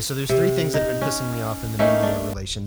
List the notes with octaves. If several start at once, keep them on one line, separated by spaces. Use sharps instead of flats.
C3
D#4
C#4
A3 A#3 C#4 D#4
D4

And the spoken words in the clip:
So there's three things that have been pissing me off in the media relation.